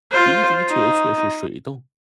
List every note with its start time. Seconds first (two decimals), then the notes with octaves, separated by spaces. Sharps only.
0.12 F4 C5
0.69 D#4